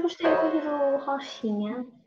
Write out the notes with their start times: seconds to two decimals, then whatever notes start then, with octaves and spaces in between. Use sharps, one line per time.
0.24 F#4 A4 C5 C#5 D#5 E5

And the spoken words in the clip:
gostei muito do Rochinha.